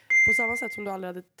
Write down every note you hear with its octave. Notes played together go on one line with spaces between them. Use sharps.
C7